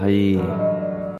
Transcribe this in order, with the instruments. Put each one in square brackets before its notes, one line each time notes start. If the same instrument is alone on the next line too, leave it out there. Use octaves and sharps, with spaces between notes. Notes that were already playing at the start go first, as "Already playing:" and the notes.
Already playing: [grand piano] A2 A3 C4 [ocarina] A#4
[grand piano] A1 G2 D3 F#3 [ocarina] B4
[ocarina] E5
D#5
D5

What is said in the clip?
¿Hay